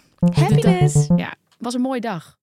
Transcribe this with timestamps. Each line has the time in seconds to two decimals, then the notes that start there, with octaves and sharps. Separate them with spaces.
0.22 F3
0.37 D3
0.52 D3
0.66 F3
0.81 D3
0.95 D3
1.10 F3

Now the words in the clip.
Happiness. Ja, was een mooie dag.